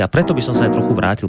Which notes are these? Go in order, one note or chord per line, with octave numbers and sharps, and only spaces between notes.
C2
B2 F#3 A#3 D#4
A2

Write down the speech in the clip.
a preto by som sa aj trochu vrátil